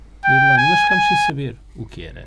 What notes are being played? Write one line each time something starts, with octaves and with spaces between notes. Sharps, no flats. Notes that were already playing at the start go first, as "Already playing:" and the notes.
G5
G#5
G#5